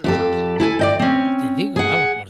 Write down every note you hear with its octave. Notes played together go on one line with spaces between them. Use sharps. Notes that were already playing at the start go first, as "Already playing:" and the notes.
F2 G4 A4
E4 A4 G#5
D5 D#5 G5
C4 C#4
G#4 F#5